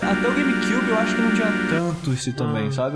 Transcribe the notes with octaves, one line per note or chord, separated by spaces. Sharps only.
F#3 G3 A#3 D4 F4